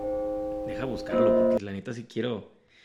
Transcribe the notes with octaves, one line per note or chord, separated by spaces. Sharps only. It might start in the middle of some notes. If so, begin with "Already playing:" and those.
Already playing: D#4 G#4 C5 G5
A#3 F4 C5 D#5